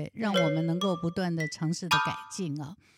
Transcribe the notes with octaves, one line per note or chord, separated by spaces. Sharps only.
B4 C#5 C7
D6
B6
A5 B5 D6 D#6 F6 G6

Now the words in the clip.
对，让我们能够不断的尝试的改进啊。